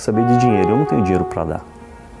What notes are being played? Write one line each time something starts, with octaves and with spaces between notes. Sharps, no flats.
F#4
G#4
F#4